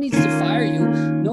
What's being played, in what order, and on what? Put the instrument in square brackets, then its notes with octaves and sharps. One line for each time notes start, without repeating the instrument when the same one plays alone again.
[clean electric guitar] D#3 C#4 F4 [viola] A#3
[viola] A#3